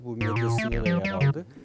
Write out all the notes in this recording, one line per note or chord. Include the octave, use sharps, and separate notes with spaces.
G#2
A#2
A3
D1
F3
G3
C#3